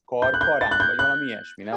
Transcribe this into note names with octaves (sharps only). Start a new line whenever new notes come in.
G6
F#6
G6
A6
F#6
G6
F#6